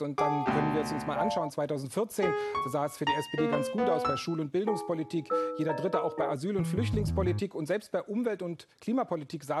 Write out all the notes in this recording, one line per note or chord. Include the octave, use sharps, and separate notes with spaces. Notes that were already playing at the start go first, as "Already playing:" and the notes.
G#4 F#5 A5 D6
D2 B2 G4
D5 F5 A5
G#4
C#6
A#5
A#3
C5
B3
E6
E4 G#4 G#5
D#4 B4 E6
D5 D#5 A#5
A#4 A#5 C6
E4 G#4 C#5 G#5
E3
G#2
G#1
E2
G#2